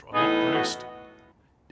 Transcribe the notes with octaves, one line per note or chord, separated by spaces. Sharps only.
A2 E3 B3 D#4 G#4
F#4